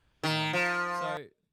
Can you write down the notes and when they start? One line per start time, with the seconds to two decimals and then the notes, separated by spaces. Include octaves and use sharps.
0.24 D#3
0.53 F3